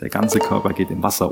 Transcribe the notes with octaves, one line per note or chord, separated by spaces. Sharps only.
D5
A4
A#5